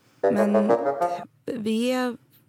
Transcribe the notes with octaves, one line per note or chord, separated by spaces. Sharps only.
G2
A2
A2
A#2
C#3
F3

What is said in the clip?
men vi är